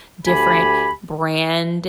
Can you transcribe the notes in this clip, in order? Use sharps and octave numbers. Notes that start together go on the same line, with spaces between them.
D2 G4 G#5 B5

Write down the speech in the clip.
different brand.